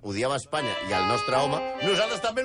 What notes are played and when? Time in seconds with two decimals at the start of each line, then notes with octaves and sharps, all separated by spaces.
0.56 E4 D5
0.91 G#4
1.36 C4
1.76 G4 D5